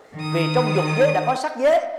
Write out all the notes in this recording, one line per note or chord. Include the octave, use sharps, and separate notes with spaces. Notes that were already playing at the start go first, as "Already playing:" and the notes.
D#3 D#6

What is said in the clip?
Vì trong dục giới đã có sắc giới,